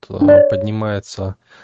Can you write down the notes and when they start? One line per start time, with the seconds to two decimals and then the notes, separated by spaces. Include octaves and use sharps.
0.21 D4
0.28 D5
0.36 C#5